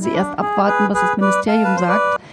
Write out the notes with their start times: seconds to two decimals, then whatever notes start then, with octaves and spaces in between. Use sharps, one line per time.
0.03 E4
0.14 D4
0.41 G#4
0.67 G#4 B4
0.94 G#4 B4
1.21 B4 D5
1.48 F5 A5
1.64 B4
1.77 C5
1.88 B4 D5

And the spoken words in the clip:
sie erst abwarten, was das Ministerium sagt,